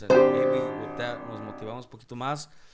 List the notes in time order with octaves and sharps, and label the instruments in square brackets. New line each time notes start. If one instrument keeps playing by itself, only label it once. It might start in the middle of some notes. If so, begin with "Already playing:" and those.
[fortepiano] G#1 D4 G4 [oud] C5